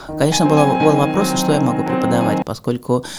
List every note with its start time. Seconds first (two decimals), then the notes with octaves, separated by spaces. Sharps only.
0.09 D#3
0.32 G#5
0.44 F#3 C4
0.57 G#5
0.80 D#3 G#5
1.15 F#3 C4
1.50 D#3
1.86 F#3 C4
2.21 D#3 G#5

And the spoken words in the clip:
конечно, был, был вопрос, а что я могу преподавать, поскольку